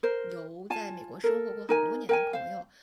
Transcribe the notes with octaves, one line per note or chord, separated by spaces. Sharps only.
A#4 C5
F4 G#5 A5
A4 A#4
D#4 A#4 G#5
A#4 G5 G#5
C5 F5